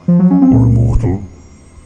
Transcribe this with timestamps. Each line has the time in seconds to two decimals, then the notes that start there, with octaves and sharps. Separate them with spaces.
0.08 F3
0.19 F#3
0.30 C#4
0.42 C4
0.53 A#2